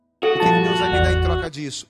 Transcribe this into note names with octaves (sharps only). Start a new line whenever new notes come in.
F#4 A4
G2 A#2 F3 A5
F7
G#1 E2 D5 F#5